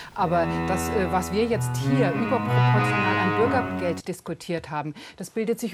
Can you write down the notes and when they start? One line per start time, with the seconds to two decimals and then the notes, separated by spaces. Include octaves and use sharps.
0.22 E2 E3
1.50 B2
1.81 C#3
2.14 G#2 G#3
2.46 B2 B3
2.77 G#2 G#3
3.41 F#2 F#3